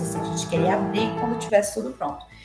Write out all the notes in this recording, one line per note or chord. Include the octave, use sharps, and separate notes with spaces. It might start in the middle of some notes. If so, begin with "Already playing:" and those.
Already playing: A1 A2 G3 A#3 G4
A1 A4
A2 G3 A#3 G4
A1 A4
A4